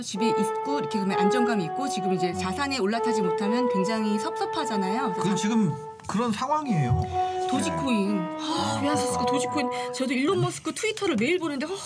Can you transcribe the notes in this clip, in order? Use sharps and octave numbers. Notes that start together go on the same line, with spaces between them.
A4
A4
G#4
F#4
A4
B4
A4
F#4
F#4
E4
D#4
C#4
B3
B3
B3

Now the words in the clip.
집이 있고 이렇게 그러면 안정감이 있고 지금 이제 자산에 올라타지 못하면 굉장히 섭섭하잖아요. 그 지금 그런 상황이에요. 도지코인. 아, 아, 왜안 그러니까. 샀을까? 도지코인. 저도 일론 머스크 트위터를 매일 보는데 어,